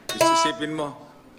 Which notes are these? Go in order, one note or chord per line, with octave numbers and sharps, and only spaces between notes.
F#4
E4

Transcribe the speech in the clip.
Isipin mo,